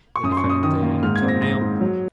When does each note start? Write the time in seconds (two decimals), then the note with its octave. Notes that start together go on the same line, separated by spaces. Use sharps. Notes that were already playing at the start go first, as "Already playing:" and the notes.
0.16 C#6
0.23 F#2 D#6
0.32 C6
0.37 C#6
0.44 F#2
0.49 D#6
0.63 D#3 D#6
0.83 A#3
1.03 G#2 F6
1.16 G#6
1.22 C4
1.28 A#6
1.42 G#2 A#6
1.61 G#2
1.81 F#3